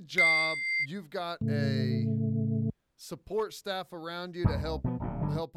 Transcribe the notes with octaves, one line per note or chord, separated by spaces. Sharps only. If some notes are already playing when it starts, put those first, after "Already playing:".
C7
A2 C#3 A3
A#1 E2 E3 G#3
C2
B2 F3 B3
D1 A#1 A#2
G1 D3 F#3 G#3